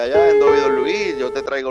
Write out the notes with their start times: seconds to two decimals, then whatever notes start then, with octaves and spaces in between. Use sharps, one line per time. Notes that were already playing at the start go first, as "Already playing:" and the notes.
0.14 G#4
0.47 A4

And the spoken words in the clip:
allá en WWE. Yo te traigo